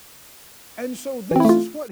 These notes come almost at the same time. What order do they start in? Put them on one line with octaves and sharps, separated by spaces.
E3 C4 E4 A3 F4